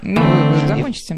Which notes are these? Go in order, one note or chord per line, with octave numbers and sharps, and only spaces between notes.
D3 E3 A3 C4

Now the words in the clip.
Ну, закончите, и...